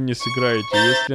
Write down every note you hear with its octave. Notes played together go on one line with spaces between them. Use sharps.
C#6
C5 E5 A#5 G6 A6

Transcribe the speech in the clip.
не сыграете. Если